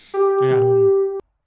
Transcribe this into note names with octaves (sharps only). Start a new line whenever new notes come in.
G4